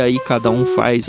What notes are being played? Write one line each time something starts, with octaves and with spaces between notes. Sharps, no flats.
C5
F#4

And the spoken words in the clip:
aí cada um faz